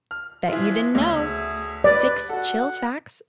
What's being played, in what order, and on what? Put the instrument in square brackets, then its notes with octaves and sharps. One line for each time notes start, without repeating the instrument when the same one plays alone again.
[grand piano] F6
[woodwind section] E3 F3 G#3 [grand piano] E4 F4
[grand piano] D2 C#3 [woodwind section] G#4 E5
[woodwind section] B4 [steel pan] D5
[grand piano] F#4 A4 [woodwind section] F#5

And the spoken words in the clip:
Bet you didn't know! Six chill facts